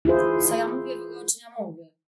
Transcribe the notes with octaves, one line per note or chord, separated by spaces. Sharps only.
E4 F4 G#4 C5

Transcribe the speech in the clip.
to Co ja prawda. mówię, w ogóle o czym ja mówię.